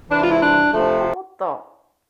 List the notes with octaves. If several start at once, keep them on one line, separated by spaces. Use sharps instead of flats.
C3 E3 D4
F4
E4
D4
C3 F3 A3